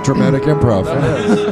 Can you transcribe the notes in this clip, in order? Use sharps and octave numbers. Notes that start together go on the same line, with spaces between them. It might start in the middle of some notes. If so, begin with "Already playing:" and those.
Already playing: G#2 B5
G#3
E3
G#3
G#2
G#3